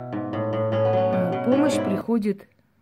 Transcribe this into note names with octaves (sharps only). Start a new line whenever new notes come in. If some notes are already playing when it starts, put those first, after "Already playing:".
Already playing: B2 E4
G#2
A2
A2
A2 C#4
B3
F#3 C#4
B2
B2
G#2 C#4
D4
G#2
E4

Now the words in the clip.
Э, помощь приходит